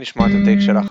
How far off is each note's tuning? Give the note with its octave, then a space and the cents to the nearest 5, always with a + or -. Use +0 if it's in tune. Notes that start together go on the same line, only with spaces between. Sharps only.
G3 +35